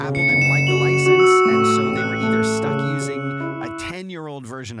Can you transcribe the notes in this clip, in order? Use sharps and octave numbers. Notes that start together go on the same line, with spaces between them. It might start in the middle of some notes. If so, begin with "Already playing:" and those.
Already playing: C#3
C#7
F#1
E7
F#4 F#7
E7
F#4
E6
A2 C#6
E6
A1
F#6
A3
C#3
C#3
E4